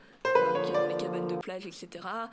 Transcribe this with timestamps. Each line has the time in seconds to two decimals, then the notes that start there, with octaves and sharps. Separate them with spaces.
0.25 C5
0.35 D3 F3 A#3 B4
0.55 C#5
0.74 D5